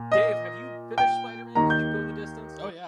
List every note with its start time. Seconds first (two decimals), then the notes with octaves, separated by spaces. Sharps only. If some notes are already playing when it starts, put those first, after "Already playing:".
Already playing: A#2
0.12 D#5
0.98 G5
1.55 D#2 D#3 A#3 A#5
1.70 G6